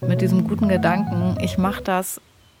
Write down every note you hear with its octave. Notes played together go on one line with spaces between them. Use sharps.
B2 C#5
A3
E3
F#2
A3 E5
E3 F#5
F#3 G#5
A2 F#5
F#2 E5
F#2 D#5
C#2 C#5
B3 B4